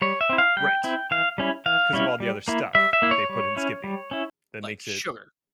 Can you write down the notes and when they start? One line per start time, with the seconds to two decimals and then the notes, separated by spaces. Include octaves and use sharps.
0.02 G3 C#5
0.21 E5
0.29 C4 E4
0.38 F5
0.57 G3 G5
0.84 C4 E4
1.11 E3 F5
1.38 G3 C#4 E4
1.66 E3 F5
1.93 G3 C#4 E4
2.20 G3
2.48 A#3 E4
2.75 G3 E5
2.93 E5
3.02 A#3 E4
3.11 C#5
3.29 G3
3.56 C#4 E4
3.84 G3
4.11 C#4 E4